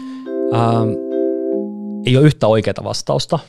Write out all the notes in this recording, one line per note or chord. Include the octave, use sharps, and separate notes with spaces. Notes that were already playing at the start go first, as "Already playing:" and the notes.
Already playing: C4
E4 G4 C5 E5
C4
E4 G4 C5 E5
G#3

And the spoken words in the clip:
Ähm, ei ole yhtä oikeaa vastausta.